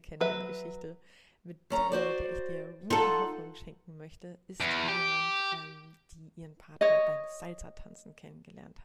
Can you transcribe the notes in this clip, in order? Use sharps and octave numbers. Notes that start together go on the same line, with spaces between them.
F#3 B4 E5
F#2 C#4 A#5
F#4 C5 D5
D#4 F4 A4 F#5
E2
G4
C#5 D#5